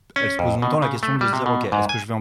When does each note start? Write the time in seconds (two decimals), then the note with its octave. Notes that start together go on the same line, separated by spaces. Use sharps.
0.16 C#4
0.39 F2
0.62 B2
0.82 C#3
1.03 A3
1.21 G3
1.33 C3
1.46 B2
1.72 G#2
1.89 G#5